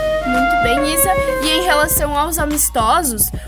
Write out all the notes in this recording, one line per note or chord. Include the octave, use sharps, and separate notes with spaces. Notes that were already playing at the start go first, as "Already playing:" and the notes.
Already playing: D#5
F5
C#5
C5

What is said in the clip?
Muito bem, Isa. E em relação aos amistosos,